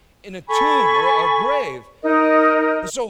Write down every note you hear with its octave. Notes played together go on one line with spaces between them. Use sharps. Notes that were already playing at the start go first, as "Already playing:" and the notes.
A4 G#5 B5 C#6
D#4 A#4 D#5